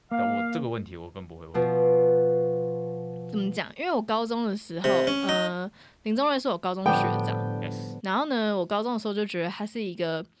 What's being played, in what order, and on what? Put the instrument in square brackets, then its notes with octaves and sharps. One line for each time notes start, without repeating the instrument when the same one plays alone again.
[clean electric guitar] A#3 [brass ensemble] F5
[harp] B2 F3
[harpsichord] C3
C#4
D#4
[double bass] A2 [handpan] D3 F3 G3 [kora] B3 D4 [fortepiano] G5